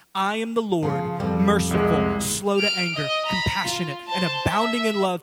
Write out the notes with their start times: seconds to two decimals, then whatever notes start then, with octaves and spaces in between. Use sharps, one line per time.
0.83 C#3 F3
1.20 F2 G3
1.71 C2 G#3
2.56 F6 D7
2.94 D#5
3.26 A#5 B5
3.64 F4
4.07 C5 A5
4.48 E5